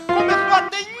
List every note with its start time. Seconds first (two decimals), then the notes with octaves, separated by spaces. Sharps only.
0.09 F4
0.19 D#5
0.30 G4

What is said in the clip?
Começou a ter